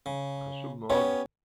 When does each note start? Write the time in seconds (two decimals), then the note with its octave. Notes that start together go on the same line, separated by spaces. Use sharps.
0.06 C#3
0.90 B3 C#4 G4 C#5